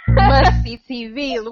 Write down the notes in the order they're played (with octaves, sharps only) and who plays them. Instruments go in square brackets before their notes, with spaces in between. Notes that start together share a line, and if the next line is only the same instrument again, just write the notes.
[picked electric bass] A#1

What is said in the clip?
must see TV.